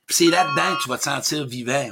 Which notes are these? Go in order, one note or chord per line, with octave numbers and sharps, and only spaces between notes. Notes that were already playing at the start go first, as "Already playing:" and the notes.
F6
C#6
C#6
D#6
F6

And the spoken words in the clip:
Puis c'est là-dedans que tu vas te sentir vivant.